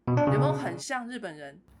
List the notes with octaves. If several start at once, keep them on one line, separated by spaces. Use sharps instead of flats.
B2
D4
C#3